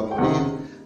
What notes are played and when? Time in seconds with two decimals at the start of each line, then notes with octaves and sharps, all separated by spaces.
0.11 G5
0.18 E2 C3 D#3 F#5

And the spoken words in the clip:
a morir,